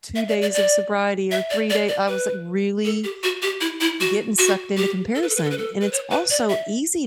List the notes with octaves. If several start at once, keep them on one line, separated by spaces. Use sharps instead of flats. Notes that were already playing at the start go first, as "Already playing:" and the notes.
E5
D5
D5
D5
E5
D5
D5
D5
B4
A4
G4
F#4
G4
E4
E4
F#4
F#4
G4
A4
B4
A4
B4
A4
B4
A4
B4
C#5
B4
D5
E5